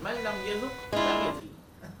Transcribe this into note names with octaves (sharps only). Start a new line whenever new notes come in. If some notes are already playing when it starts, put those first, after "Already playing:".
B4 F#5
G#3 D4 E4 F4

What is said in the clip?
Malam yazuk, lam yadri.